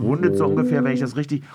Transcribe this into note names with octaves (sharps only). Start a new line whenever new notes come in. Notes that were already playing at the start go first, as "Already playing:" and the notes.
G2
B3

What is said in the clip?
rundet so ungefähr, wenn ich das richtig.